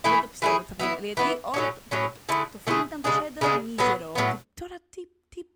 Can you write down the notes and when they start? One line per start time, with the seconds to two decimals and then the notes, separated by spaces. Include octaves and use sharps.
0.04 E3 A3 E4 G#4
0.42 E3 A3 E4 G#4
0.79 E3 B3 E4
1.17 E3 B3 E4
1.54 A2 F#3 C#4
1.91 A2 F#3 C#4
2.29 D3 A3 E4 G#4
2.67 D3 A3 E4 G#4
3.04 C#3 G#3 D4 G#4
3.41 C#3 G#3 D4 G#4
3.78 A2 F#3 B3
4.15 A2 F#3 B3